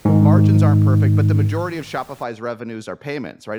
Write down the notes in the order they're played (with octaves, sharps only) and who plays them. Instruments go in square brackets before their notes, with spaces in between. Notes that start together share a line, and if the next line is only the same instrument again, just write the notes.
[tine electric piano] G#2 D#3